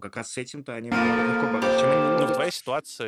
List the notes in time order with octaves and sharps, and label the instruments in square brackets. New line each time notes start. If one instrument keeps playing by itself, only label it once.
[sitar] F2 F3 [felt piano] A#3
[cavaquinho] G4 D5 B5 [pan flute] C5